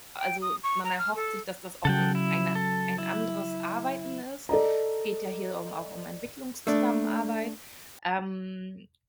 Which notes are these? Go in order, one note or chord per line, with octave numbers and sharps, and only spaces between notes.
G5
D#6
C#6
A#5
F6
A4
C#3 F#3 A4 F#5 G5
E4
A4
E4
A4 D5 D#5 A#5
A3 D4